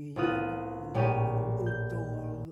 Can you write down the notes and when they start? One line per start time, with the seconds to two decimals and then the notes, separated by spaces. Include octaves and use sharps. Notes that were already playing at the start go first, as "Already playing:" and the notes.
0.16 C2 A2 B3 F4 D#6 F#6
0.94 A#1 A2 A3 G4 C#5 D#7
1.66 G6